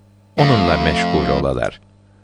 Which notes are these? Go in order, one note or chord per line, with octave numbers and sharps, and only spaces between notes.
F2 A3 F5